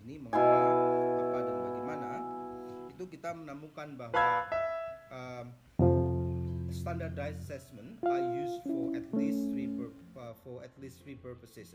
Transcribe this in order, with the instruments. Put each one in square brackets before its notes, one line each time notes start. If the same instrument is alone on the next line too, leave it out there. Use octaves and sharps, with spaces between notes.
[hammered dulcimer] B2 E4 F5 G#5
[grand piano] B4 F5 A5 B5 E6 G#6
E5
[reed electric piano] F2 C3 F3
F4 F5
C#4 E4
A3 C#4